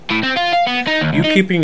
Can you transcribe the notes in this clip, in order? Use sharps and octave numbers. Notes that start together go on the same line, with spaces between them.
A2
C4
F4
F5
B3
D#4
D#2
C#2
D#4